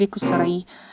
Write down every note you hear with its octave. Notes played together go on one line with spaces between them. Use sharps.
C3 F3 A#3 C#4 F4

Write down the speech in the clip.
wieku Sarai,